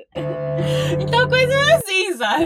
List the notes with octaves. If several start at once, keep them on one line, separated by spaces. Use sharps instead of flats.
D2
F#1